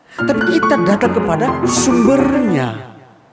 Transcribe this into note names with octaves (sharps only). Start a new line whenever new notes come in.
A#2 F6
A3
F#6
F#3
A3 C#6
F3
G#2
F#2
G#3
D#3
F1 C6
B2
C#6
E2
F3 D6
C3
E2
D4
B3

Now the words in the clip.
Tapi kita datang kepada sumbernya.